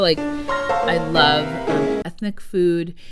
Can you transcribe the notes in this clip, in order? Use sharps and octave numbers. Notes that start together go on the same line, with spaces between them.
D4
C#5 C6 F6 A#6
C5 C#5 F5 A5 E6
A#3
C3 A#4 B4 E5 F5
G#3 A#3 C#4 D#4 E4 G#4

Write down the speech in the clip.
Like, I love um, ethnic food,